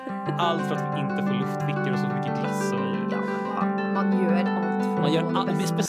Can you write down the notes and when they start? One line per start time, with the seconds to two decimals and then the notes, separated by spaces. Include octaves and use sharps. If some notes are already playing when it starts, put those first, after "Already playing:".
Already playing: C4
0.09 G3
0.26 D3
0.42 F#4
0.59 C4
0.75 G3
0.92 D3
1.09 F#4
1.26 D4
1.42 G3
1.60 D3
1.76 F#4
1.93 D4
2.10 G3
2.27 A3
2.44 B4
2.60 G4
2.77 C4
2.94 A3
3.11 B4
3.28 G4
3.45 C4
3.61 G3
3.78 A4
3.95 F#4
4.12 B3
4.29 G3
4.46 A4
4.62 F#4
4.80 B3
4.96 E3
5.13 E4
5.29 B3
5.46 G3
5.63 E3